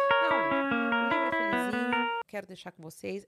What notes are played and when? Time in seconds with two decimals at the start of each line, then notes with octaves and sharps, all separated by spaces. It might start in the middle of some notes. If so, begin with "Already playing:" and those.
Already playing: C#5
0.11 A#4
0.31 E4
0.51 C#4
0.71 A#3
0.92 A#4
1.11 E4
1.32 E4
1.53 B3
1.73 B3
1.93 A#4